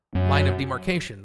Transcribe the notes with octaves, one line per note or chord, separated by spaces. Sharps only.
F#2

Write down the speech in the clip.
line of demarcation,